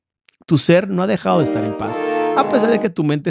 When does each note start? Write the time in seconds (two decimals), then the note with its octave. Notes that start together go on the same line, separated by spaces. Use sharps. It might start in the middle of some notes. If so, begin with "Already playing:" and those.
1.30 G3 A#3 D#4
1.84 D#3 A#3 F4 A4
2.35 B2 D3 D#3 G#3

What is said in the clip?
Tu ser no ha dejado de estar en paz, a pesar de que tu mente